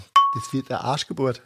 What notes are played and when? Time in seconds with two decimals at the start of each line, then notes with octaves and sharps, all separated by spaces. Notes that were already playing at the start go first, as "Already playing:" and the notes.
0.16 C#6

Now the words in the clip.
das wird der Arschgeburt.